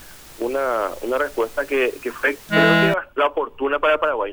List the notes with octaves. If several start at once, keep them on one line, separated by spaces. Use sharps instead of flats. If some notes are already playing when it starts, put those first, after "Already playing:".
E3 G#3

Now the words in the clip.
una una respuesta que, que fue, creo que la oportuna para Paraguay.